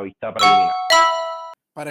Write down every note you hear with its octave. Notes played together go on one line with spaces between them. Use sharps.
F#5 C#6 E6
E5 B5 E6